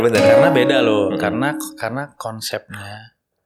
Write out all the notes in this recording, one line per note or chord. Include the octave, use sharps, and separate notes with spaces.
C#4 D#4